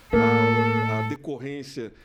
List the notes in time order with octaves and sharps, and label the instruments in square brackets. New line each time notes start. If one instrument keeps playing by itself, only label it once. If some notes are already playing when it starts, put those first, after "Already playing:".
[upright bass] A2 [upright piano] A#3 [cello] A4